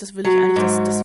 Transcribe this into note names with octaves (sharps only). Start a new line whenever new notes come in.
F#3
G#2